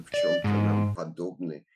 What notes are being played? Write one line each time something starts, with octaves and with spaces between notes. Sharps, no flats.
D5
G#2